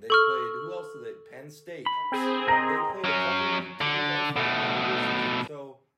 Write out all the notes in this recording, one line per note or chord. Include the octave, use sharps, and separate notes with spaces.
A4 C#6 F6
B5
C4 G#4
A#4 D#5 A#5
F#3 C#4
D3
B2 A3